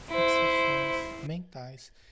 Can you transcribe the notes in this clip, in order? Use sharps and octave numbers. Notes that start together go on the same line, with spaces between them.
E4 C5